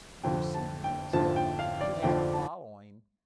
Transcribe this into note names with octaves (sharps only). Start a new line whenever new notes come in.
F2 D3 F3 G5
A5
G5
F2 D3 F3 A5
G5
F5
D5
F2 D3 F3 G5
A5